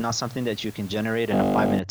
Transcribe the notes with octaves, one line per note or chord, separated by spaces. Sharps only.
G1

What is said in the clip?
not something that you can generate in a five minute